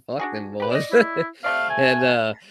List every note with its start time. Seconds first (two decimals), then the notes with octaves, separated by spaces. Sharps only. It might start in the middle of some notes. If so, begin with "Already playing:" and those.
0.19 D4 F#4 G#4
0.60 G4 B4
0.71 D5 D#5
0.91 E4
1.44 C3 A3 D5 F5
1.70 G#5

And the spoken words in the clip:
Fuck them boys. and uh